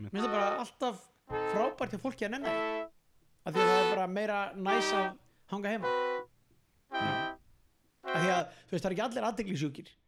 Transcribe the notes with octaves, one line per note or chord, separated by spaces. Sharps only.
F#4 A4 D#5
C4 D#4 A4
A3 E4 A4 E5
B3 F#4 A4
G3 D#4 G4
C4 F#4 B4
C4 E4 G4 D#5 G5
C4 F#4 C5 E5 G5